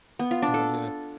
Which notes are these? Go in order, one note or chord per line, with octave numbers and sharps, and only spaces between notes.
B3
F4
D4
A4